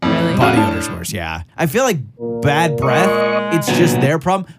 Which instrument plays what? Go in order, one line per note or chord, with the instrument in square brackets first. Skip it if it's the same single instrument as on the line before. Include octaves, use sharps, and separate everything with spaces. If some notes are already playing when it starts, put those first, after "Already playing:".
[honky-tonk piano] F2 A2
F2 C#3 F#4 F5 F6 D#7
A2 D4 A5
[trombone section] A#2 A#4
[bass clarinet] G#3 [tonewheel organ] D#5 C#6
[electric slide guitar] A#2 F#3 B3 [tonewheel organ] D3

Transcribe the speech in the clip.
Really? Body odor's worse. Yeah, I feel like bad breath. It's just their problem.